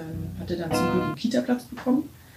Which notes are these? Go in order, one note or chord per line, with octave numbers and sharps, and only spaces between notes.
B1 F#2
D2 A2 G3 B3 D#4 F4 E7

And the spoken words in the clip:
ähm, hatte dann zum Glück einen Kita-Platz bekommen.